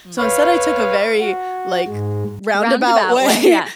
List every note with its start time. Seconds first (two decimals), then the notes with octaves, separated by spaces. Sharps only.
0.19 B4 C#5 F5
1.21 F#4
1.88 G#2 G#3